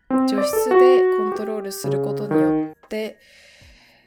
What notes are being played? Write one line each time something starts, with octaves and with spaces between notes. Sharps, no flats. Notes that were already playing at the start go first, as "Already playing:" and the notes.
C4
D5
A4
F#4
G4
C#3
D#3